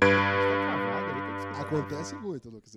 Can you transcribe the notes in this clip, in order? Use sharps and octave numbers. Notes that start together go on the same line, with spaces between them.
G2 B4 G#6 D7